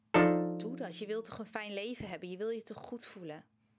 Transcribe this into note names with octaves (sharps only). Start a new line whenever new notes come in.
F3 D4 D#4 A4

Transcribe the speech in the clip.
doe dat. Je wilt toch een fijn leven hebben. Je wil je toch goed voelen.